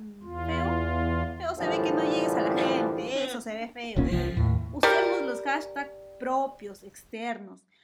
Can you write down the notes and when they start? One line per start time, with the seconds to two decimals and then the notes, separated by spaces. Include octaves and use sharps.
0.23 E2 F4
1.58 F#2 A2 D3 E3 F3 G3
3.96 D#1 B1 A#2 C#4
4.12 C2 F3
4.37 D#2 A2
4.83 G3 A#4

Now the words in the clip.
Mm. ¿Feo? Feo se ve que no llegues a la gente, eso se ve feo. Usemos los hashtags propios, externos.